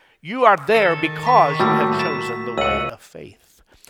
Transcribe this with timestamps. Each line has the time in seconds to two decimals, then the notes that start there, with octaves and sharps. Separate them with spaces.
0.75 D#3 A4 A6
1.23 A#5 C#6 B6
1.60 A2 G3 A3 A#3 F#4 E6
1.99 A5 B6
2.58 C#2 F#5 E6 D#7 F#7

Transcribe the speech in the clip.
you are there because you have chosen the way of faith.